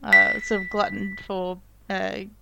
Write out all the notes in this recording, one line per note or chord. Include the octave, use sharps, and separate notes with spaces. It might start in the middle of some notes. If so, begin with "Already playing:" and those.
B6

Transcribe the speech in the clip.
Uh, sort of glutton for uh,